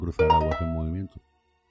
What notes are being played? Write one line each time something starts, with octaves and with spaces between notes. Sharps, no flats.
A#4
A#5
D#5
E5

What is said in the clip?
cruzar aguas en movimiento.